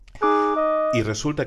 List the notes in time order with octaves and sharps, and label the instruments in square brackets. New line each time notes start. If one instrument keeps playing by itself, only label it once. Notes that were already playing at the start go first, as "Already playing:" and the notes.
[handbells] D#4 D6 F#6 [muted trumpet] G#4
[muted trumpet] D#5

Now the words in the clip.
Y resulta